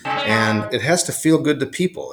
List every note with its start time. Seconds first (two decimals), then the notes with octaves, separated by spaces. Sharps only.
0.05 C3
0.17 C#4
0.29 G#3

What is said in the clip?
And it has to feel good to people.